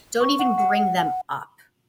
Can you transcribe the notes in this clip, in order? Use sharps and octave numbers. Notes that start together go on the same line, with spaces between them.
C#6
F#5
F#5
F#5
F#5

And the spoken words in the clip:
don't even bring them up.